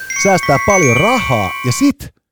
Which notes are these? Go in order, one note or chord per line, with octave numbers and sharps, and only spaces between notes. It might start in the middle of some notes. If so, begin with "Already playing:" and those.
Already playing: G6
C7
C#6 C#7
C#6 B6
C7
G6 C#7
D7
C#6 F#7
C#6
C6